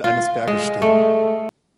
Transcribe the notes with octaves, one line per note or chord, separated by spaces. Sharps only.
F4
G#3
A3